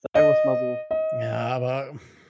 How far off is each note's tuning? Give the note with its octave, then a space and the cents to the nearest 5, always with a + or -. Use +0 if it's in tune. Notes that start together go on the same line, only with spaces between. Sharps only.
D#5 -15
D#5 +25